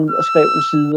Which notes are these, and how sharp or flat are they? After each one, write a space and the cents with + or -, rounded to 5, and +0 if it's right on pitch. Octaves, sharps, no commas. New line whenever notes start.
E6 +15